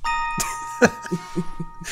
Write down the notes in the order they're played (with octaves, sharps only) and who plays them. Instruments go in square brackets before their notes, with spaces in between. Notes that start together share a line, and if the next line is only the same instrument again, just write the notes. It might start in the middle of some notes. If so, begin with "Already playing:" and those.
[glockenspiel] A#5 D#6 A#6 D#7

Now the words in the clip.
it